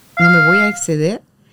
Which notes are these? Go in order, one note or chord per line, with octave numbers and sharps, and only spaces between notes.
F5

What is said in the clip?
no me voy a exceder